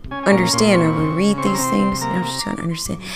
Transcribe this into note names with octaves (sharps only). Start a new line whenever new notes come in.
C#4 G#5
G#5
A#2 A#5
A#2 C6
C4 C#6
C#3
C#3
C4 C#6
C6
A#5
C3
C6
C3
A#3 A#5
C3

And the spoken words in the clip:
understand. I would read these things. I'm just trying to understand.